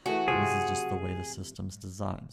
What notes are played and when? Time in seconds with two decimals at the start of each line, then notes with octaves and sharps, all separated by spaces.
0.06 E3 A3 F#4 G#4
0.28 C3 F3 G#4 G5